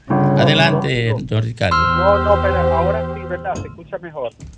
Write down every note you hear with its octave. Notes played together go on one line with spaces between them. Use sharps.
G1 C#3
E2 G4 C5 C6 E6 F6